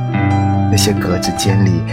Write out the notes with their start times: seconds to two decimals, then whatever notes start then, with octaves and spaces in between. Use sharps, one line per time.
0.14 G2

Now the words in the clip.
那些格子间里